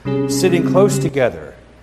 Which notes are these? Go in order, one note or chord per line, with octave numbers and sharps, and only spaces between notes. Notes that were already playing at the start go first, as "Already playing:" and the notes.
C3 G3 C#4 G#4
C#3 G3 C4
C#3 G3 C#4 G4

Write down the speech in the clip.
sitting close together,